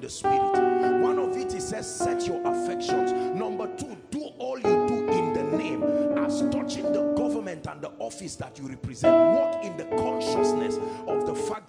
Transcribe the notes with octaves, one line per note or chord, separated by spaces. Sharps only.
G4
F#4
F#4
F4
F4
F#4
G#4
A4
D#4
D4
C#4
C#4
D4
E4
A4
A4
G#4
A4
G#4
A4